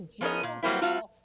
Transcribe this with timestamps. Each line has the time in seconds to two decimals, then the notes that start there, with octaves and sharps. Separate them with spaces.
0.21 F3 B3 C#4 G#4 A#4 D#5
0.43 A#2
0.63 F#3 G3 A#3 C4 E4
0.81 G3 C4 F4 F#4